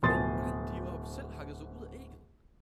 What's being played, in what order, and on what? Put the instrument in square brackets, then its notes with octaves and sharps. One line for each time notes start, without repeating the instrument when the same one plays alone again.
[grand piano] D1 B2 F3 C6 D#6 A6